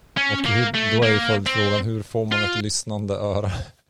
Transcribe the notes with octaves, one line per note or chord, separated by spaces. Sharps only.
C#4
A#3
A3
A#3
C4
F4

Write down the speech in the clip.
Och hur, då är ju följdfrågan, hur får man ett lyssnande öra?